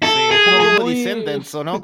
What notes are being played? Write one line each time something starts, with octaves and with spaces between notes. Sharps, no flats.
A4
G#4
G#4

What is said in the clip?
Sí, un poco como Descendants, ¿o no?